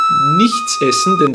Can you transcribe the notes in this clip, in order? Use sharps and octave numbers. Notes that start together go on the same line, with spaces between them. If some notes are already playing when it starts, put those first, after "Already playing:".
Already playing: E6
D#6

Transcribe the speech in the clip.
nichts essen, denn